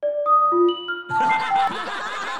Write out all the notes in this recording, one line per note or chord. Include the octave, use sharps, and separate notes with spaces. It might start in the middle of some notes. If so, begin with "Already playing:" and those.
D5
D#6
F4
F#7
F6
A5
C7
G5